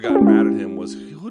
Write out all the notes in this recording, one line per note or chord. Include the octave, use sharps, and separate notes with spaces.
F4
C#4
G4
G#3
E4